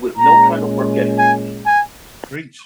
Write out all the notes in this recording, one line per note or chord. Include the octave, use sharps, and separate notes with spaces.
A#2 G#3 C#4 A#5
G#5
G#5